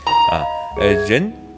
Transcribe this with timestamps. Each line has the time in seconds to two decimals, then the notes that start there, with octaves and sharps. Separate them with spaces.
0.07 A#5
0.27 D#5 F5
0.77 G#4 E5
0.91 G#6